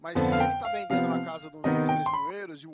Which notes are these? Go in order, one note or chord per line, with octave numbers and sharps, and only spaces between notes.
F2 D3 F3 B3
F5
G5
F5
C3 F3 B3 F5
C3 D#3 B3 D#4 D#5
G5
C6
B5